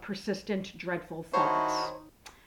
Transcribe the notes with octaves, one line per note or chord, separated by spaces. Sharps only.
D#3 E4 F#4 C5 C#5 E5 A5 C#6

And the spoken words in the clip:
persistent, dreadful thoughts.